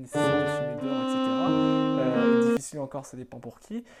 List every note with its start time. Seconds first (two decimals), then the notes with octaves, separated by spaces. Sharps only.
0.14 D3 D4
0.23 C#3
0.32 D3
0.81 C4
1.47 D#3
2.13 A#3